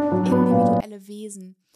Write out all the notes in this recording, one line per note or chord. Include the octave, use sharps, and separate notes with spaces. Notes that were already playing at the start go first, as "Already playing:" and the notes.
Already playing: D4
F#3
B3
A#2